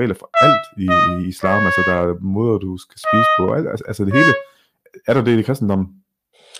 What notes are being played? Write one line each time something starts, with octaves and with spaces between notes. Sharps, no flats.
E5
D#5
C#5
D#5
C#5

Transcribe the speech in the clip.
regler for alt i, i islam, altså der er måder, du skal spise på, altså, altså det hele, er der det i kristendommen?